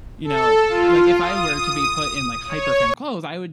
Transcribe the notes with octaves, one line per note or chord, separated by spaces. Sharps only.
A4
F4
D#6
C#5